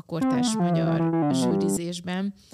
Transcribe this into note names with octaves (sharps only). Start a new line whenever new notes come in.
C4
B3
A3
F3
E3
E3
E3
E3
D3
C3
B2
G2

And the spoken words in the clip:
kortás magyar zsűrizésben,